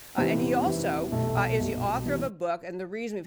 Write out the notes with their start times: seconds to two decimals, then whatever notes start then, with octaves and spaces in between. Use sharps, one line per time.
0.18 E2 C3 E3 G3 C4
0.65 E2 C3 E3 G3
1.12 B1 B2 G3 A3
1.59 B1 B2 G3
2.06 C3 E3 G3